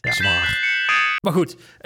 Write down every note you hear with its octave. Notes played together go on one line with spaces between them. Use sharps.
A6 C7
G6 B6 E7 F#7
F#6 B6
C#7
D#6 G#6 A6 C7 D7 D#7